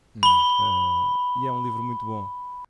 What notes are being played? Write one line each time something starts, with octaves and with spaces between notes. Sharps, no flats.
B5 G7